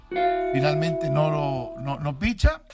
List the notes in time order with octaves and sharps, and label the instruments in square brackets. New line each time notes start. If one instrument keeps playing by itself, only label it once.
[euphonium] E4 [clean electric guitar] F#4 F5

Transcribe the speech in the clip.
Finalmente no lo no, picha.